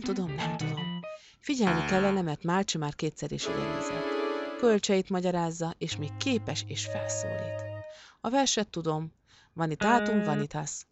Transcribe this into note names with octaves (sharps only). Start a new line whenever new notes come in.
B3 C4
C#2 G4
E3 A#3 A4 D#5 G#5 A5
B2 D#3 G3 D#4 B4 F#5
F3 B5
D#5
D2
C#4 D4 E4 G#4 A4 D5
G#2 C4
C#5 D#5 A#5
G#3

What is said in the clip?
tudom, nem tudom. Figyelni kellene, mert Málcsi már kétszer is ide nézett. Kölcseit magyarázza, és még képes és felszólít. A verset tudom. Vanitatum vanitas.